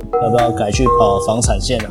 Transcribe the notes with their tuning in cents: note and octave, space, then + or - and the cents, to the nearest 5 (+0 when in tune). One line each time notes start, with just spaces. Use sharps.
A#4 +25 F#5 +10
A#4 +45 C6 +30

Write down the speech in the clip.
要不要改去跑房产线了。